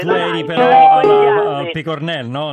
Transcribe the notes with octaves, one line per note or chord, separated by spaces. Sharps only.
A4
B3
G5
G#4